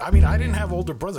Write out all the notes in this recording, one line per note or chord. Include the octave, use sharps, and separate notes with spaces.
D#2